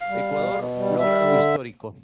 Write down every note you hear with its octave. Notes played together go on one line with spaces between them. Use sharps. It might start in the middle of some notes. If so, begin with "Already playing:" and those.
Already playing: F5
G3
B2
B2
G3
G3 E5
D3